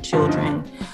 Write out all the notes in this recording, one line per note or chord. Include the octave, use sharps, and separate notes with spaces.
G1 G2 F3 F4
D#4
D4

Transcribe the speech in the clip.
children,